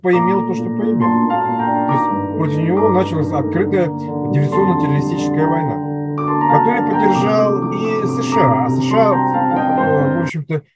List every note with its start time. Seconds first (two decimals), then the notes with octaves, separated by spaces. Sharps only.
0.13 A#2 A#5 D6
0.35 A3
0.57 A#2
0.79 A#2
1.00 A#2 A5 C6
1.23 A#2
1.30 F5 A5
1.45 A#2
1.59 G5 A#5
1.67 D4
1.88 D#3 A#5 D6
2.10 G2
2.32 A3
2.55 D#4
2.76 G2 A#5 D6
2.98 D#4
3.21 D#3
3.42 A3
3.64 D3
3.85 A#3
4.08 D3
4.30 G3
4.52 F2 A5 C6
4.73 D3
4.96 G3
5.17 D3
5.39 D3 G5 A#5
5.61 D3
5.83 D3
6.05 D3
6.18 D6
6.27 A#3 A5 C6
6.41 A#5
6.48 A#3 F5 A5
6.71 D3 F5 A5
6.93 A#3 G5 A#5
7.15 C3 D6
7.36 A3 D6
7.59 F3 D6
7.80 A3 D6
8.02 C3
8.09 D6
8.25 C3
8.32 A#5 D6
8.47 C3
8.68 C3
8.90 G3 A5 C6
9.11 C4 G5 A#5
9.33 C4 F5 A5
9.51 F5
9.55 C4 D#5 G5
9.77 G2 C5
10.00 C4